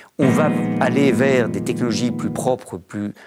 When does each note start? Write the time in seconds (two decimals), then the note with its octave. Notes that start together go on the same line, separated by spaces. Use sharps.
0.22 D#2 A#2 D#3 F3 G#3 B3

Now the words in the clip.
on va aller vers des technologies plus propres, plus,